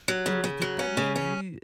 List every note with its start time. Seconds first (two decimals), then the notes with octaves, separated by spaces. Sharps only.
0.08 F#3
0.26 C#3
0.44 C#3
0.62 F#3
0.79 C#4
0.97 C#3
1.16 C#4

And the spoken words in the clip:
il n'était pas bien vu